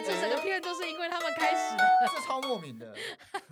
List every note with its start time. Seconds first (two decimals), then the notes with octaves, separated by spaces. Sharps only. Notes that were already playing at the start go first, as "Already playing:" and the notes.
Already playing: D#4 A4
0.12 E5
0.37 D#5
0.63 C5
0.82 D#5
1.20 E5
1.40 D#4 F#4 A4 E5
1.78 F#5
2.07 C#6
2.16 C6
2.43 C#6